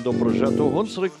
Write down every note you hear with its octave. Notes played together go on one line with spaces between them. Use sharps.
F#1 A#2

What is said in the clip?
do projeto Hunsrück